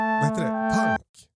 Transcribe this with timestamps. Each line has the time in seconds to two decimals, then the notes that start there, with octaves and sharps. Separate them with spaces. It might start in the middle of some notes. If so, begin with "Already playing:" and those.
Already playing: A3 A5
0.54 G5